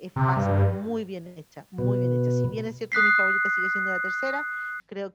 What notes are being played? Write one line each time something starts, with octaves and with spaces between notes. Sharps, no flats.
C3
G2
B2
D#6 F#6 B6 C7